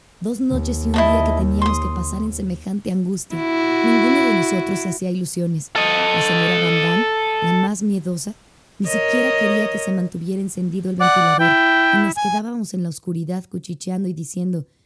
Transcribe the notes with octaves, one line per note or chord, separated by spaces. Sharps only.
D#2
E4 D#5 A5
C6 D#6
E4 F#4
A4 D#5
A#4 C#5 D#5
D5 F#5
E4 G5
G#5